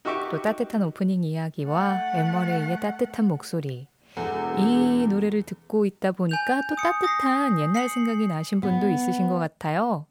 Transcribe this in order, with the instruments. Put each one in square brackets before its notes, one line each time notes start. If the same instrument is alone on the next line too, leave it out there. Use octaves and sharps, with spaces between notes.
[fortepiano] D#4 F#4 G4 E5 C#6 D6
[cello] A3 F#5
[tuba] E1 [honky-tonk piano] E2 [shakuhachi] G#4 [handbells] A4 F#5
[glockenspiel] G#5 G6 F7
D#6 C#7
D#6 A#6 C7
C7 C#7 F#7
[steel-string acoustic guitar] B3